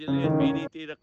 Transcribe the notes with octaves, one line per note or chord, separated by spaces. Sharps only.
C#3
D#3
C#4